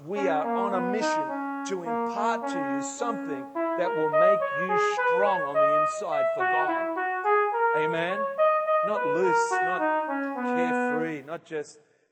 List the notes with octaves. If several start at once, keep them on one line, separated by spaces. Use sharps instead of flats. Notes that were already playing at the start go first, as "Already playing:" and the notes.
C#4
A#3
B3
D#4
C#4
A#3
A#3
C#4
C#4
E4
A#4
D#5
C#5
G#4
B4
C#5
D#5
E5
F#4
E4
F#4
G#4
A#4
C#5
D#5
D#5
B4
A#4
F#4
D#4
C#4
B3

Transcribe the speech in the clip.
We are on a mission to impart to you something that will make you strong on the inside for God. Amen? Not loose, not carefree, not just